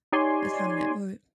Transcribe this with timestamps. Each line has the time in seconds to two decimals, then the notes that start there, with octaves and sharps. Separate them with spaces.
0.12 D#4 G4 C#5 D5 G#5 C6